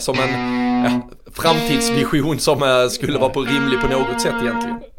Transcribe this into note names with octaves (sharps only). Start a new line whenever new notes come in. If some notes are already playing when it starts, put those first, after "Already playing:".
B2
A#3
A#3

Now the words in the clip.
som en ja, framtidsvision som eh, skulle vara på rimlig på något sätt egentligen.